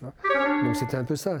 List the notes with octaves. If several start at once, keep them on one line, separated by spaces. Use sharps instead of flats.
G4
C#5
C#4
C#5
D4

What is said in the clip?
vois. Donc c'était un peu ça.